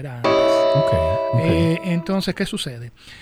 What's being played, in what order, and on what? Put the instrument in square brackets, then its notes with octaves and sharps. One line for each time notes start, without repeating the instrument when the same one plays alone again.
[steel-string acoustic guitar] E4 [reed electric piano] G4 C#5 D#5